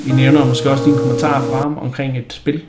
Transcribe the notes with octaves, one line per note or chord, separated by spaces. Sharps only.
A#2 D#4
A#2 C#4
A#2 B3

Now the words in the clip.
Vi nævner måske også dine kommentarer fra ham omkring et spil.